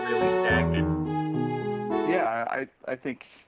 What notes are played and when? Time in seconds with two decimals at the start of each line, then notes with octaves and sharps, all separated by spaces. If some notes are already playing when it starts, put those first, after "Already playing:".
Already playing: F#4 A4
0.21 F#3
0.50 E2
0.77 D#3
1.05 D#3 G#4
1.34 B2 G#4
1.62 G#3
1.90 E4 F#4 A4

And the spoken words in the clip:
really stagnant. Yeah, I I think,